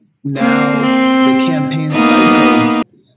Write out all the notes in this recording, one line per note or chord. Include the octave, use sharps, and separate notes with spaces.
A#3 C4
C4
A#3 B3 D#4